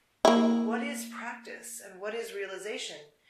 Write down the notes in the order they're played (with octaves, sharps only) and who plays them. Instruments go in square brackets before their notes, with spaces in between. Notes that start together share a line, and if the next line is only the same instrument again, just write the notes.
[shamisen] A#3 E4